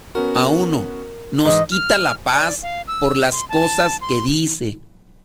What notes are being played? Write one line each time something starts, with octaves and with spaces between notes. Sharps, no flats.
B3 C#4 F#4 A#4
G#2 E3 D#5
F6
D5
F5
E6
C6
A5
C6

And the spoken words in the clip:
a uno. Nos quita la paz por las cosas que dice.